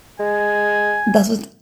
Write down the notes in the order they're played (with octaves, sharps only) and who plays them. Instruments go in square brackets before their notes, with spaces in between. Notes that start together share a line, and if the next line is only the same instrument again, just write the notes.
[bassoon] G#3 [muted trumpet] G#5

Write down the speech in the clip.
dat we,